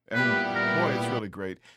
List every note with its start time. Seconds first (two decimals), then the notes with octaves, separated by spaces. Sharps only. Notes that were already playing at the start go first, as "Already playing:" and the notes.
0.14 A#2 G3 B3 E4 G4 B4
0.55 A#4